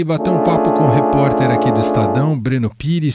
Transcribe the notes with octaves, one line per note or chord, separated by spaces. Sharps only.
A3 C#4 D4 F4 G#4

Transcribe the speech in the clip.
e bater um papo com o repórter aqui do Estadão, Breno Pires,